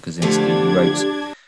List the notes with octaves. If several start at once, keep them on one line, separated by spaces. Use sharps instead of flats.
D3 F3 A3 D4 G4 G#6